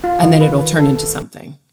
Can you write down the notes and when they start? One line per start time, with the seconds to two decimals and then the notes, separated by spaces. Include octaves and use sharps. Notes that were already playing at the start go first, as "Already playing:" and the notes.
0.04 F4
0.23 D#3
0.41 B4
0.79 A4